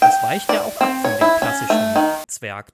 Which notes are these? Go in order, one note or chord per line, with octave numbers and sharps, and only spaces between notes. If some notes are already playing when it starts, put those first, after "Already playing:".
G5
D5
C4
C#5
E4
C#4
A3
D#3